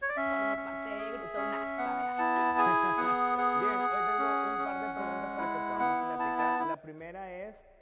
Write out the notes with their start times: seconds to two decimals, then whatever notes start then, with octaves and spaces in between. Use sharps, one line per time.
0.02 C#5
0.09 D5
0.17 C#4 E5
0.57 C#4
0.98 G#4
1.37 C#4
1.78 B3 F#5
2.18 E4 A5
2.58 G#4 G#5
2.97 B3 F#5
3.38 G#4 F#5
3.79 G#4
4.19 C#4
4.58 C#4
4.98 G#3
5.38 E4
5.79 B3 F#5
6.19 E4 A5
6.38 A5
6.59 E4